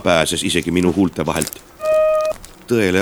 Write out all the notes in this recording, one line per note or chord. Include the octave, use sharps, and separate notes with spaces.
D#5